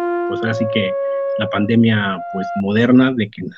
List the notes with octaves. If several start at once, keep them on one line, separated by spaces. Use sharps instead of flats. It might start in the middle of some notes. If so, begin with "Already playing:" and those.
Already playing: F4
C#5
F5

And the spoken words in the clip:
pues ahora sí que la pandemia pues moderna de que,